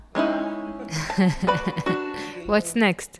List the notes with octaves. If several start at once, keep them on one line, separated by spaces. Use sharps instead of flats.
G#3 C#4 D#4 E4
A5
F#4 B4 D5 B5
D4 F#4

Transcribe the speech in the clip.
מה... What's next?